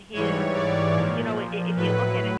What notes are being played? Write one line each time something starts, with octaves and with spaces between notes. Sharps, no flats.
G#2 E3 G3 C#5
D5
A#2 F3
A2 F#3 B4